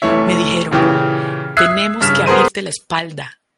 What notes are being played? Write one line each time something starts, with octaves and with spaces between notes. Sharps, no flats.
F1 E3 A3 C#5 E5
A#2 C#3 E3 G4
E5 D#6 E6 F#6 G#6 C7
G2 C#3 F6 B6 E7
B3 G#4 A#4 C5 D#7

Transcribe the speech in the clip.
me dijeron, tenemos que abrirte la espalda